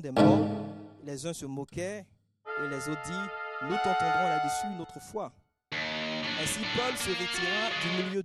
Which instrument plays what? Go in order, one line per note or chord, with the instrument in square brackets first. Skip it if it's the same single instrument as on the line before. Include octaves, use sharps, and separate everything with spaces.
[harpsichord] A1 D#2 G#2 C#3 A3
[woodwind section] A4 D#5 F5
[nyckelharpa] F#5
[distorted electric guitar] D#2
A2 D4
A2 D4
A#3
F4 F#4
F#3 G#3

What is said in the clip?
des morts, les uns se moquaient et les autres dit, nous t'entendrons là-dessus une autre fois. Ainsi Paul se retira du milieu